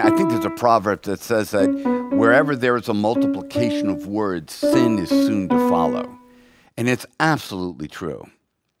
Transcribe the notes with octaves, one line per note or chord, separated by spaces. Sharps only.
E4
C#4
B3
C#4
C#4
D4
D4
E4
C#4
B3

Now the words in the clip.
I think there's a proverb that says that wherever there is a multiplication of words, sin is soon to follow. And it's absolutely true.